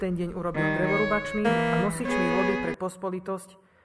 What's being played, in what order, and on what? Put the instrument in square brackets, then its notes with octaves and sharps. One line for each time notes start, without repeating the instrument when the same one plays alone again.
[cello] D#3 G3
C#5
[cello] E3 [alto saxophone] A#3
[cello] B3 G#4 [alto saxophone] C#5